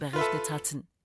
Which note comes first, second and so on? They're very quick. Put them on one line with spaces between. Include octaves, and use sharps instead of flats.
F4 B4 E5 A4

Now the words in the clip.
berichtet hatten.